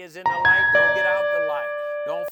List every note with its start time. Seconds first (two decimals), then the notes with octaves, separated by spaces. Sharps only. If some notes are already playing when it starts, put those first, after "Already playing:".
0.26 A#5
0.45 G#6
0.75 D5